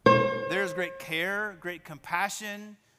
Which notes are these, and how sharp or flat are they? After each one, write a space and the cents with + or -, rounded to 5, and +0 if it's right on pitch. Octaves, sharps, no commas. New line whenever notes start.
C5 +45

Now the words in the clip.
There's great care, great compassion,